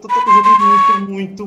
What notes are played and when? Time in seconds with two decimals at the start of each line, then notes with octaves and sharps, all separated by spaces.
0.10 B5
0.27 C6
0.44 C6
0.60 C#6